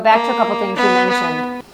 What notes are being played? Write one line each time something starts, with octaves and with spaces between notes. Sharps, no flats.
A#3
B3
B3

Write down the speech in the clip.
back to a couple things you mentioned.